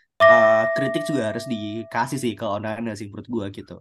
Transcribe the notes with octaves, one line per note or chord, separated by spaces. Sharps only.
E5 D6 A#6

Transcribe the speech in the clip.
uh, kritik juga harus dikasih sih ke Onana sih menurut gue gitu.